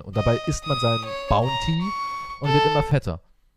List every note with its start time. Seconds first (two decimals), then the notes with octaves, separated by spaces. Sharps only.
0.15 D#5
0.65 D#6
1.05 C#5
1.44 A#5
1.82 C#6
2.45 A4